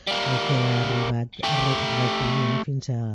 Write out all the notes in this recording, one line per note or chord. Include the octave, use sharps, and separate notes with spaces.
G3 A#3
A3 G4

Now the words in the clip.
el que ha arribat recollint fins a